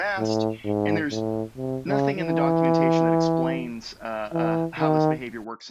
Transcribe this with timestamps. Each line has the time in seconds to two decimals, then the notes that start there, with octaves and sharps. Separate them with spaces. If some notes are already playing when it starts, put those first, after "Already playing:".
0.18 A2
0.65 G#2
1.11 A2
1.57 C3
1.88 C#3
2.18 E3
4.33 E3
4.79 D#3